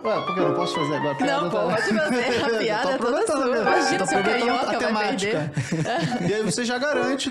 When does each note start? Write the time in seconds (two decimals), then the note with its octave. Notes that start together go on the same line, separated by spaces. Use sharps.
0.05 C6
0.16 C#6
0.27 D6
0.39 D4 F4 G#4 C5 D#6
0.61 C#6
0.75 B5
0.80 C6
0.95 A5
1.01 A#5
1.21 F#5
3.66 F#4 A#4 C#5 G5
3.76 G#5
3.86 G5
4.08 G5
4.15 F#5
4.24 F5
4.32 F#5
4.48 F#5
6.12 F#5
6.94 F4 A4 C#5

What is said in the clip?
Ué, por que eu não posso fazer agora? Piada não, tá... pode fazer. A piada é toda sua. Imagina se o carioca vai perder. e aí você já garante